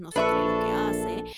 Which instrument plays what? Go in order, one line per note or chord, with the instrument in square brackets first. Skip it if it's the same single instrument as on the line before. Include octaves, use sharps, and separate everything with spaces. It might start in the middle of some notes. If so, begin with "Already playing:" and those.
[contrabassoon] A#1 [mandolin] D4 E5 C#6 [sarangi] A4 [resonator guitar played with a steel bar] B4